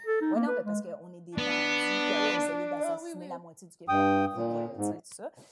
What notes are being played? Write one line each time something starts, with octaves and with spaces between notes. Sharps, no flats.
A4
D#4
A#3
B4
G#3
B3 D4
G2 G5 D#6
A#2
G#2